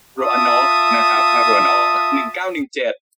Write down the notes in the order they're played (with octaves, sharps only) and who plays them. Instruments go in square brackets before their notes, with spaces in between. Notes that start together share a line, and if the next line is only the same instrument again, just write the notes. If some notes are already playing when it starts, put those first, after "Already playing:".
[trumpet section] F4 E5 A5 D#6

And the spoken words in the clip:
Roanoke นะครับภาค Roanoke หนึ่งเก้าหนึ่งเจ็ด